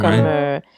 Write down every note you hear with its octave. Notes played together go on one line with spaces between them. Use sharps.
E4
A4
C#4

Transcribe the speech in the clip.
comme euh,